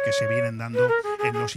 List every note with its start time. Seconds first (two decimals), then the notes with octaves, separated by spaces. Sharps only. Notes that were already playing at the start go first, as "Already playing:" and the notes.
Already playing: C#5
0.74 B4
0.88 A#4
1.03 G#4
1.18 G#4
1.33 G#4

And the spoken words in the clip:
que se vienen dando en los